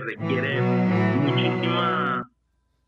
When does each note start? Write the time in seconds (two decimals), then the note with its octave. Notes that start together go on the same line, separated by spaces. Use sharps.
0.16 A2 E3
0.52 B2 F#3
0.88 A2 E3
1.24 B2 F#3
1.60 B2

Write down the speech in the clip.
requiere muchísima